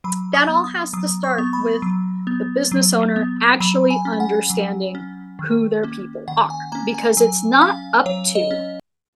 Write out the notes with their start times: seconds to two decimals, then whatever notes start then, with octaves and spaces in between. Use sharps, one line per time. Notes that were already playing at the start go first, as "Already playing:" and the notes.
0.04 F#3 B5
0.34 D#6
0.49 B3
0.64 D#6
0.93 F#3 D#6
1.23 C#6
1.38 B3
1.53 B5
1.82 F#3
2.27 B3
2.72 F#3
3.16 B3
3.60 F#3 B5
3.90 G#5
4.05 C#4
4.20 F#5
4.50 F#3
4.95 C#4
5.39 D#3
5.83 A#3 C#4
6.28 D#3 F#5
6.50 G#5
6.72 A#3 C#4 A#5
6.94 G#5
7.17 F#3 G#5
7.61 C#4 F5
8.06 F#3 C#5
8.35 D#5
8.51 C#4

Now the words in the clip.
That all has to start with the business owner actually understanding who their people are because it's not up to